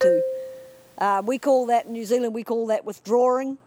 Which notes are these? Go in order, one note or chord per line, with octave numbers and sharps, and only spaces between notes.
C5